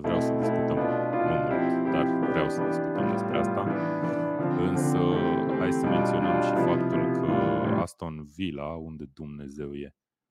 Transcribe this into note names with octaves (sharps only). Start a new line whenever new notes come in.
B2 A3 C4 E4
B2 A3 C4 E4
B2 B3 D4 F4
B2 B3 D4 F4
F3 C4 E4 G4
F3 C4 E4 G4
E3 B3 D4 G4
E3 B3 D4 G4
A2 G3 B3 F4
A2 G3 B3 F4
E3 B3 D4
E3 B3 D4
D3 F3 C4
D3 F3 C4
E3 A3 C4 G4
E3 A3 C4 G4
B2 G3 D4 F4
B2 G3 D4 F4
C3 F3 B3 E4
C3 F3 B3 E4
A2 E3 G3 D4 F4
A2 E3 G3 D4 F4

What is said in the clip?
vreau să discutăm, nu mult, dar vreau să discutăm despre asta. însă hai să menționăm și faptul că Aston Villa, unde Dumnezeu e?